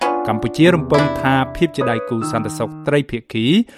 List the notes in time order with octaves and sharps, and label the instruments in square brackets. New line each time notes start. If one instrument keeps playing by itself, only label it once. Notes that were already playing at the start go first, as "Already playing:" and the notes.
[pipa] B3 C#4 [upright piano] D4 F4
[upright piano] E2 C3
[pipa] D4 E4
[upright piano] B4 C#5 D#6
D#3 E6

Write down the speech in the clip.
កម្ពុជារំពឹងថាភាពជាដៃគូសន្តិសុខត្រីភាគី